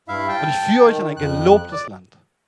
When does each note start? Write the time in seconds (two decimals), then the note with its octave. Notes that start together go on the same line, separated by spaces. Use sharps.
0.08 G2 E4 E5 F5
0.28 G5 A5
0.85 D#3
1.17 F2 F#6
1.72 D5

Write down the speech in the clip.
und ich führe euch in ein gelobtes Land.